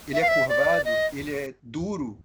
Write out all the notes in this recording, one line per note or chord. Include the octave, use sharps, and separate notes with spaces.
E5
F5
E5
D5
D#5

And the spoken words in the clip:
Ele é curvado? Ele é duro?